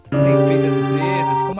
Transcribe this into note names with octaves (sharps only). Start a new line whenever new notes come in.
C#3 D4 G4
A#5